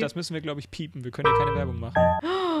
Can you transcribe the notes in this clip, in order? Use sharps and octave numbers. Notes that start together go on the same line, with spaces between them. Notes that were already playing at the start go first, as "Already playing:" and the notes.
A1 A#4 B5 D6 E6 G6
F2
F2 D#5 G5 A5 G#6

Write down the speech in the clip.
das müssen wir, glaube ich, piepen. Wir können hier keine Werbung machen.